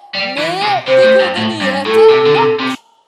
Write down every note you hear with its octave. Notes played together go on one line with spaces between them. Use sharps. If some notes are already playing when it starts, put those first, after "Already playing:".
G3
E3
C3
C3 C5
A2
G2
A2
G2
A2 A4
C3
D3
C3
C3